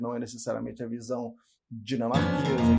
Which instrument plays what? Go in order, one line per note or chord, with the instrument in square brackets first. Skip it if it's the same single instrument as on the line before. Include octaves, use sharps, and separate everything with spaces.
[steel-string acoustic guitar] F3 B3 C#4 D4
C4 A#4
F2 C3 A#3 D#5 A#5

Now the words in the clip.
não é necessariamente a visão dinamarquesa,